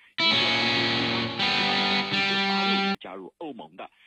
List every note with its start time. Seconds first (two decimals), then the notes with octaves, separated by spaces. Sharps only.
0.20 E4
0.31 A#2 C#4
1.39 G3 B3
2.13 G3